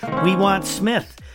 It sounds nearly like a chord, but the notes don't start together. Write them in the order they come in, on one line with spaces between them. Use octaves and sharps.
A#3 D#3 C4 C#4